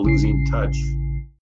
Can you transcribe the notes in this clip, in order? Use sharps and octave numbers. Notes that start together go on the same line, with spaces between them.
A1 C#3 C7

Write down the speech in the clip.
losing touch